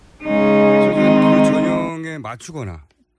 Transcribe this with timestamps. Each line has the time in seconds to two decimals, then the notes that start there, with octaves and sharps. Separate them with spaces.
0.23 C#3 G#3 D#4
0.95 D#3 G#3 C4 D#4